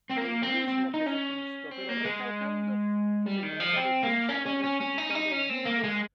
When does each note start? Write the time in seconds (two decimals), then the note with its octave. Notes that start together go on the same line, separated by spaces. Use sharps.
0.11 C4
0.18 A#3
0.43 C4
0.68 C4
0.94 D#4
1.06 C#4
1.71 C4
1.89 A#3
2.05 G#3
3.26 G3
3.43 D#3
3.60 F3
3.77 C4
4.03 A#3
4.29 C#4
4.46 C#4
4.64 C#4
4.80 C#4
4.98 D#4
5.10 C#4
5.15 D#4
5.32 C#4
5.49 C4
5.66 A#3
5.84 G#3